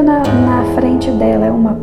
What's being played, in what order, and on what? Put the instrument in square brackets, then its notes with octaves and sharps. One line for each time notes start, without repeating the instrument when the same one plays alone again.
[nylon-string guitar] E2 G#2